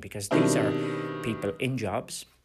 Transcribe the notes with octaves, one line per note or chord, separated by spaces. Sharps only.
B2 D#3 G3 C4 D4 E4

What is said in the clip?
because these are people in jobs,